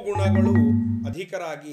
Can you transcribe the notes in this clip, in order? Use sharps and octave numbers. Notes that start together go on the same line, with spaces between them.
G2
G#3
A#3
G#2
A#3